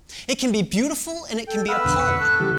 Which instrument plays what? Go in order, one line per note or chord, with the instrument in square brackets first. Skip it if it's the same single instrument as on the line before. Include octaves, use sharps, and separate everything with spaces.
[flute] A4 [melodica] G5
[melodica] B3 B4 E6 [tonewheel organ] F5 F#5 [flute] B5
[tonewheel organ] F2 B2 D3
[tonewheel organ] B5 C#6 [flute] F#6
[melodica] A4 [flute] F#6
[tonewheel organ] C#3 E3 G3 [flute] G4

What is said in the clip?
It can be beautiful and it can be appalling.